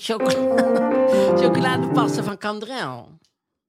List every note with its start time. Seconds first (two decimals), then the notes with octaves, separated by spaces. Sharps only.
0.20 C4
0.34 C4
0.51 A#3
0.66 A#3
0.81 D4
0.91 C4
1.12 G3
1.28 F3
1.44 E3
1.54 C3
1.74 C3
1.90 D3